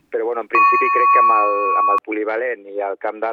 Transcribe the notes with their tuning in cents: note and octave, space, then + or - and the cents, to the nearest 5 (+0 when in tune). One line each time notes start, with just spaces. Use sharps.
C#6 +15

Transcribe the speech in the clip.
però bueno, en principi crec que amb el, amb el polivalent i el camp de